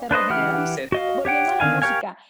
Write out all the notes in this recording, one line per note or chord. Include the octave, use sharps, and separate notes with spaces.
D4 B4 C5 D#5
E3 G4 F#5 B5 F6
F#4 D#5 F5
G4 C#5 F#5 G5
D3 D#3 F5 G#5
G4 A#4 C#5 F5 G#5